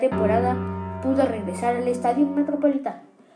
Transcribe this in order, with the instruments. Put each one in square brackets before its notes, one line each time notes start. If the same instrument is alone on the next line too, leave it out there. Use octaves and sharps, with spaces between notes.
[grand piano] F#2 G3